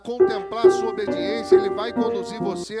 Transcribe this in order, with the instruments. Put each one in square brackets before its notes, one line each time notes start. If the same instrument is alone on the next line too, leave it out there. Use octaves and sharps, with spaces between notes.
[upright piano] G4
G4
D4
G4
A#3
F3